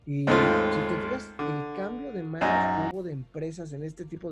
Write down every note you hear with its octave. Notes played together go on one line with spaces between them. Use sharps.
D#2 G#2 A3 C4 F4
D3
A#1 F#2 D#4 G#5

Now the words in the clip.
Y si te fijas, el cambio de manos que hubo de empresas en este tipo